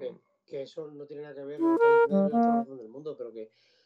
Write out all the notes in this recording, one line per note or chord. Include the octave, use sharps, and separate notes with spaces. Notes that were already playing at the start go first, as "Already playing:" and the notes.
E4
A#4
G3
A#3